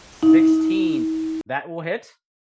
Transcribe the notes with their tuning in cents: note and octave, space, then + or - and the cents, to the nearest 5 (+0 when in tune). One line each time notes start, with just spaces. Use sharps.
D#4 +45